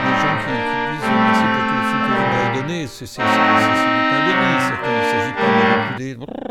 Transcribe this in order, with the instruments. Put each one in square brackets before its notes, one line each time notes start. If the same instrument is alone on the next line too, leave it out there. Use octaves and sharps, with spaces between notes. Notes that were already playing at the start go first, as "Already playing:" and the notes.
Already playing: [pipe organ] A2 G3 C4 D#4
A#3 D4
A2 G3 A3 C4
A#2 G3
A2 F#3 C4 D#4
C3 F#3
A#3 D4
A2 G3 A#3 D4